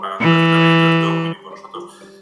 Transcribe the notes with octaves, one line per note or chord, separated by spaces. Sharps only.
E3